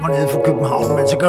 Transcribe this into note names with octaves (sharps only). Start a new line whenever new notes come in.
C#3
A#2
A2
C#3
A#2
D3
C#3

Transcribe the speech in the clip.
mig nede fra København, men så kan